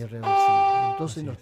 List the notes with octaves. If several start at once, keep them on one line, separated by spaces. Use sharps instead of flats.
G4